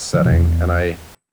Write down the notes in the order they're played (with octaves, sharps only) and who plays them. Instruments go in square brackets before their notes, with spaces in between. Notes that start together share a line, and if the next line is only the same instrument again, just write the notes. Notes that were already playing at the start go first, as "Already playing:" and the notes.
[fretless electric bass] D#3
F3
B2
E2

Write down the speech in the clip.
setting. And I